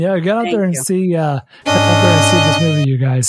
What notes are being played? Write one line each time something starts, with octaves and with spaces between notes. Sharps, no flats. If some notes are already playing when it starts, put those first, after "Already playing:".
G#2 C#4 D4 D#5